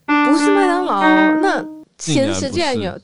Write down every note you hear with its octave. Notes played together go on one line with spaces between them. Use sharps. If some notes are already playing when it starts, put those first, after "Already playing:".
D4
D4
D#4